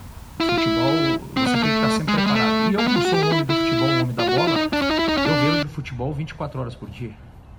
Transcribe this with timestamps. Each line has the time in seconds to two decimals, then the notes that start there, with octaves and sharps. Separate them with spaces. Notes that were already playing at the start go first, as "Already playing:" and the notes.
0.40 E4
0.49 F4
0.58 E4
1.37 C4
1.46 B3
1.55 A#3
1.63 A3
2.08 G#3
2.18 G3
2.26 G#3
2.35 A3
2.79 A#3
2.87 B3
2.96 F4
3.05 F#4
3.14 G4
3.23 G#4
3.32 E4
3.50 E4
4.19 F4
4.29 F#4
4.38 F4
4.47 E4
4.56 D#4
4.73 D4
4.82 C#4
4.91 D#4
4.99 E4
5.08 D#4
5.17 C#4
5.26 D4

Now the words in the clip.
o futebol, você tem que estar sempre preparado. E eu, como sou um homem do futebol, um homem da bola, eu vejo futebol 24 horas por dia.